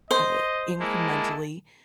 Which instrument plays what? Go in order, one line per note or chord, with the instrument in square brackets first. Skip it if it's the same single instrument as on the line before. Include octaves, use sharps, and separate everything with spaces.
[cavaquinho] C5 [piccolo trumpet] D#5
[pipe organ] G#3 A#3 E4 [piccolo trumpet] A5